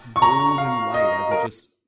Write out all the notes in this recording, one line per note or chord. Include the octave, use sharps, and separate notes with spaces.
C#6
A#5
F5
D#5
A#4